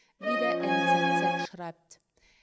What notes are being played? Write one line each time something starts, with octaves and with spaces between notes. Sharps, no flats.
F3 C#4 D#5
G#5